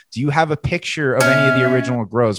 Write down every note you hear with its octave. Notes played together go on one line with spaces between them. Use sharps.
B2 C#4 E5 F6